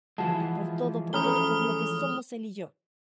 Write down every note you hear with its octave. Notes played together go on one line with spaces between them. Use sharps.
E3 F3 G#3 E4 F#4 A5
A3 C#4 C5 A#5 B5 D#6 F6 G7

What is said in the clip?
Y por todo, por todo, por lo que somos él y yo.